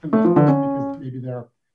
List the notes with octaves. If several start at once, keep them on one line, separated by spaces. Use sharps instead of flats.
A3
F3
D3
C#4